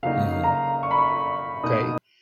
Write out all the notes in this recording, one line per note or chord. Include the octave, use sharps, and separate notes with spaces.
C#3 F#3 A#3 D#4 F5
A#5
C#6
B5
C#6
B2 A#3 D#4 D#6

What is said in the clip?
Uhum. Ok?